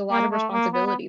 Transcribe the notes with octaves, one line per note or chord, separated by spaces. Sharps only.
A#3
A3
A#3
B3
B3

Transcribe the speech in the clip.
a lot of responsibility